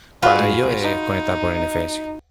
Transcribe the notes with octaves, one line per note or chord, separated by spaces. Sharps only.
F4 F#4 G#4 B4
D#4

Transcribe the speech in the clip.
para ello es conectar por NFS.